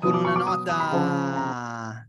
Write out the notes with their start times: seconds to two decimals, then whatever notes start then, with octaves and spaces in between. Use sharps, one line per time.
0.02 B2 F#3 D#6
0.14 D6
0.25 C#6
0.36 D6
0.47 D#6
0.69 D#6
0.80 B5
0.92 C#3 F3
1.36 A#5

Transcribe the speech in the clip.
con una nota